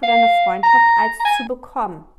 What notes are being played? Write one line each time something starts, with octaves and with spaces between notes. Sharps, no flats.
F5
A#5
A#5
G#5